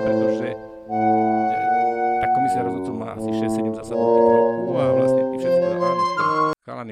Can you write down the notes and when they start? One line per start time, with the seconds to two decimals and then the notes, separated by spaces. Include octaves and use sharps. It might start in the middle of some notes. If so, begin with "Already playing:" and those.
Already playing: A2 C5
0.89 A2 F#5
1.65 A#2
2.40 F#2
3.15 A2
3.90 A#2 C#5
4.66 C3 C#5
4.70 C5
5.41 F3 C5
5.60 C#5
5.79 C6
5.97 C6
6.16 D#3 F6
6.20 C#6